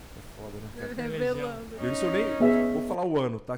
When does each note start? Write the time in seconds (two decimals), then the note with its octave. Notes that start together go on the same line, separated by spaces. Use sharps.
1.77 C#4 D#4
2.40 B3 G#4 E5